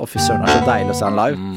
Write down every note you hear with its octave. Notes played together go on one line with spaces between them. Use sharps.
F#2 D3 A#3 G4
D2
B3
C#4 E5 C6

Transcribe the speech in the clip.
Å, fy søren, det er så deilig å se han live.